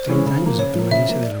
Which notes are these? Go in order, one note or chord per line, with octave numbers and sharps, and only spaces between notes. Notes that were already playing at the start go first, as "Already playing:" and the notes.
Already playing: C5
E3 G#3 C#4
C#3
F3 A#3
C#3 C#5
F3 A#3
C#3 E5
F3 A#3